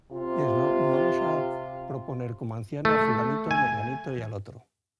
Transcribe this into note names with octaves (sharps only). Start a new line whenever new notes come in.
C3 F4
A3
G#5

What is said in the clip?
Y es, no, vamos a proponer como anciano a fulanito, menganito y al otro.